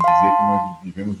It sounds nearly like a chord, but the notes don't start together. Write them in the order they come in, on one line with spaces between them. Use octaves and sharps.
C6 F5 A5